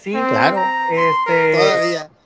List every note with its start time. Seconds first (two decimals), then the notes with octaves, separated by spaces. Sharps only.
0.14 C4
0.56 A#5
0.97 C6
1.26 A#4
1.57 D#5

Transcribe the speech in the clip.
sí. Claro. Este, Todavía